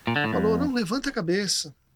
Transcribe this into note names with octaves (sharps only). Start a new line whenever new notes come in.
A#2
D3
A2
F2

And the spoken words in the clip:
Falou, não, levanta a cabeça,